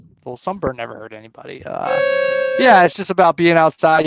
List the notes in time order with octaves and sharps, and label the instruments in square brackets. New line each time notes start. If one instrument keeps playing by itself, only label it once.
[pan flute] C5 [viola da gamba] C#5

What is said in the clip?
little sunburn never hurt anybody. Uh, yeah, it's just about being outside.